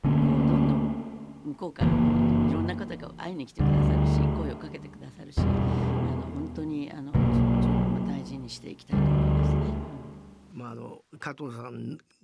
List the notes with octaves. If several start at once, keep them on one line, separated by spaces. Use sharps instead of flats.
D2 D3 A#3 C#4
F#1 F#2 E3 A#3
D2 D3 G3
E2 B2 G3
B1 B2 F#3 A#3
D2 D3 G3